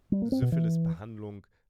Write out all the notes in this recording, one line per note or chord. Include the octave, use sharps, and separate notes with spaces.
G3
A#3
C4
B2
E3